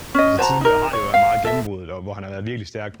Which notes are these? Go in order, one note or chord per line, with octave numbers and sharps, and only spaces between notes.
C#4 D#5
F#4 C5 A5 A#5
D#4 A#4
C#5
F5
A4 E5